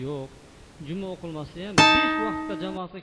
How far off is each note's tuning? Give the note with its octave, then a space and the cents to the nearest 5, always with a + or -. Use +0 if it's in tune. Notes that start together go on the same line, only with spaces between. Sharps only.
D#4 +15 A5 +0